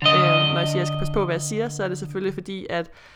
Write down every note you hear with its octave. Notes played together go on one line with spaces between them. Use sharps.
D3 D#5